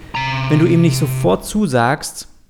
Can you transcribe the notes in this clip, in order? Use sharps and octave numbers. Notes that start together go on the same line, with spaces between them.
C3 A#5